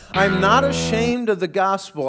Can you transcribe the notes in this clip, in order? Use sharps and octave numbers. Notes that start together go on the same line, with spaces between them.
E2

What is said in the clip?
I'm not ashamed of the gospel.